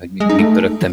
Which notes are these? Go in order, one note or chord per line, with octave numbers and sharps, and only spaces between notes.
G#3
D#4
A3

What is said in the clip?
hogy mindig pörögtem,